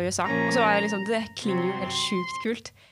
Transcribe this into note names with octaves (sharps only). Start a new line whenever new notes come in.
A#2 F3 A#3 C#4 A#5
C3 F#3 C4 C6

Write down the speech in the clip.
USA. Og så var jeg liksom, Det klinger jo helt sjukt kult.